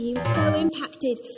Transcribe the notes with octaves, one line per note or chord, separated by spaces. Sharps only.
E2
A#2
G2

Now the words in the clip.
He was so impacted